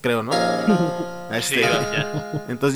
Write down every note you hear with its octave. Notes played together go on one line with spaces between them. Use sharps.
A#1 D#2 C#4 A#4 F5 G#5
F3
G#3 F4